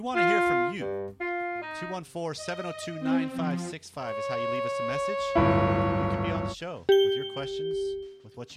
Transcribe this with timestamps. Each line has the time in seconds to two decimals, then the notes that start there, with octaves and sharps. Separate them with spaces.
0.16 F4
0.81 G2
1.21 F4
1.62 D#4
2.36 D#5
3.00 C4
3.33 F3
4.04 C#5
5.35 D1 G1 E4
6.89 G4 G7